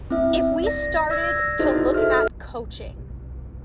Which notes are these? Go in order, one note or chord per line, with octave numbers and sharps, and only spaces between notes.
C4 E4 E5
D5 A#6
D5 E6 G#6 A#6
D#4 E4 F#4 G#4 C5 D#5
A4 E5 F6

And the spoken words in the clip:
if we started to look at coaching,